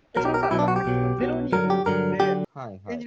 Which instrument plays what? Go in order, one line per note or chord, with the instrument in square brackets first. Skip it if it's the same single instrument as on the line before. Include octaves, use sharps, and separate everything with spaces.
[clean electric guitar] B1 B2 F#3 A#4
G4
A#4
G4
B1 B2 F#3 E4
D4
F#4
G4
B1 B2 F#3
B1 B2 F#3
G2 D3 F#3 A#4
G4
G2 D3 F#3 A#4
D3 F#3 G4